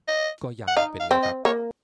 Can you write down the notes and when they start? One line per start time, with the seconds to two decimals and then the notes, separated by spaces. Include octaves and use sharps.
0.08 D#5
0.68 F#5
0.77 D#4 F5
1.00 F5
1.11 C4
1.23 D#5
1.45 A#3 C#5